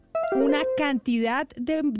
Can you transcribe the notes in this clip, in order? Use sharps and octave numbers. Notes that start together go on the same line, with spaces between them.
E5
F5
G4
A#4
C5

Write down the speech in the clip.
una cantidad de,